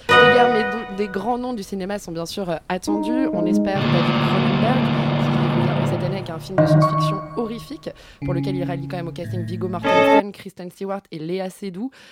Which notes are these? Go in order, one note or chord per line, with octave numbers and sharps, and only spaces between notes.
B4 D#5 F#5
D#4
G#3
D2 A#2
D#3
C#6
C#3
A2
C#4 A4 D#5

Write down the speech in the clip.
de guerre, mais des grands noms du cinéma sont bien sûr attendus. On espère David Cronenberg, qui reviendrait cette année avec un film de science-fiction horrifique, pour lequel il rallie quand même au casting Viggo Mortensen, Kristen Stewart et Léa Seydoux.